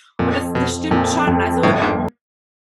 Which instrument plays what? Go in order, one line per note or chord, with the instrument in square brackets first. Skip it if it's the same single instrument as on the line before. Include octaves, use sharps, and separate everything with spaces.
[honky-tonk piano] F2 [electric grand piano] A#2
[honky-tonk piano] F2 [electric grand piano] B2
[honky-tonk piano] F2 [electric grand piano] A#2
[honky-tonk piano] F2
[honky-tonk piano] G1 [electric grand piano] A2
[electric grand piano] G#2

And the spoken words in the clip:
Und das, das stimmt schon. Also ähm,